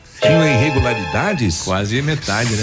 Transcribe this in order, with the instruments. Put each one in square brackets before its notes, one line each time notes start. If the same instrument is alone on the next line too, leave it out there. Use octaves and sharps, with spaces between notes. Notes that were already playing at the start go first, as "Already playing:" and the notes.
[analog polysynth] A4 C5 [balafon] D#5 [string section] G#5 A5